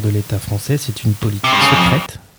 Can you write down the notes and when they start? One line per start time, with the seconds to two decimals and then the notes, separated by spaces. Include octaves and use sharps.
1.44 C3
1.53 G2
1.61 C#3
1.69 F2